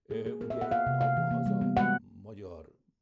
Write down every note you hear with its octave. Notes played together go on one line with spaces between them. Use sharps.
A#3 G#4
A#3 G#4
B3 A#4
E5
B3
F#5
A#3 F5
C3
A3 F5
E3
A#3
G3
B3
G#3 F#5